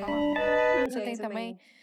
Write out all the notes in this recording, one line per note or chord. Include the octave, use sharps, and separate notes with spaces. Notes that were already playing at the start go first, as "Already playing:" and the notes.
D4 A#5 B5
B4 D#5 A5